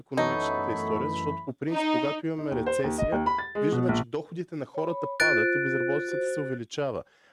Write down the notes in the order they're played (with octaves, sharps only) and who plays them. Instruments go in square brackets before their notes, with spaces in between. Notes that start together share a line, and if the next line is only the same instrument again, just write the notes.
[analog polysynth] F#2 E3 A3 [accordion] B3 A4 C#5 [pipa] D#4 [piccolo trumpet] B5
[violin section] D#4
[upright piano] D#4
D#2
C5
D#2
D#5
D#2
B5
A6
G#3
B2
A#1
[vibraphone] C#5 B5
[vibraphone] F4 C5 [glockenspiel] F#6 A6 D7
[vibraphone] F#4 C5